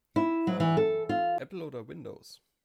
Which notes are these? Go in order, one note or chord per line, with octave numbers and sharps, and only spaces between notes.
E4
F#3
E3
A4
F4